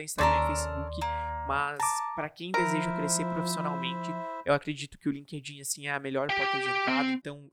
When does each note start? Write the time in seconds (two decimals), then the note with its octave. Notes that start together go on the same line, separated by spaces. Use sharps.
0.18 D#2 C#4 A4 A#4 D5 C6
1.01 A#3
1.80 A5 A#5 D6
2.54 F3 E4 A#4 C5 E5
6.30 G4 G5
6.87 C4